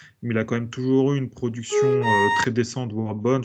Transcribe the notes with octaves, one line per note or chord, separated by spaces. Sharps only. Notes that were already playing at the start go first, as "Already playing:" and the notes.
G#4
A#5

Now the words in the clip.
Mais il a quand même toujours eu une production euh, très décente, voire bonne.